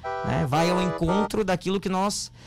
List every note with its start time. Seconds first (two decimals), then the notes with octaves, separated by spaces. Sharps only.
0.04 G4 B4 E5 G5
0.55 E4 G#4 B4 D5
1.07 D4 G4 A#4 D#5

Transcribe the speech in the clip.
Né? Vai ao encontro daquilo que nós